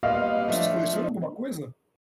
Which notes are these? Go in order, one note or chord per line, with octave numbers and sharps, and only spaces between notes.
A#2 G3 B3 D#5 F5
F3 A3 D4
F3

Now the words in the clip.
Eu Vocês colecionam alguma coisa?